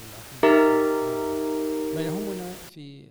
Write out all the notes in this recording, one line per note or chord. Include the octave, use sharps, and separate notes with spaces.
D#4 G4 A#4 E5 A#5